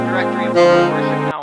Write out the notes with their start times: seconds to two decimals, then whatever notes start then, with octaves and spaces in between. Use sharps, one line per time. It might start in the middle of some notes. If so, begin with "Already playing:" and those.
Already playing: A#2 G#3 C4
0.54 D3 F3 G#3 C4 D#4